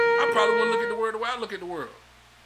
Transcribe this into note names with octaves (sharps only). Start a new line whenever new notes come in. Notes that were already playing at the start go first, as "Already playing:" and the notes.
Already playing: A#4
A#4